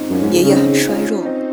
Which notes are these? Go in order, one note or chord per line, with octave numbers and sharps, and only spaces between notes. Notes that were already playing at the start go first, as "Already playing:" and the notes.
F#2
G#2
C#3
C#3
C#3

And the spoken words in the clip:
爷爷很衰弱，